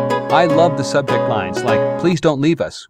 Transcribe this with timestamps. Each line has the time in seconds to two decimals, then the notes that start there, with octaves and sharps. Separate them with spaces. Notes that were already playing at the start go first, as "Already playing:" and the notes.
Already playing: B2 G#3 C#4
0.10 G#4 B4
0.30 A4 C#5
0.50 B2 G#3 C#4
1.08 B2 G#3 C#4 G#4 B4
1.56 F#4
1.68 B2 G#3 C#4 G#4